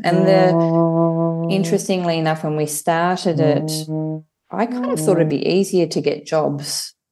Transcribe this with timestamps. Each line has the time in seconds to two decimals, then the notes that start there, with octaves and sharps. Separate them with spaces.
0.04 E3
3.31 C#3
3.59 D#3
3.86 D#3
4.67 B3
4.95 D#3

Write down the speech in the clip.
And the interestingly enough, when we started it, I kind of thought it'd be easier to get jobs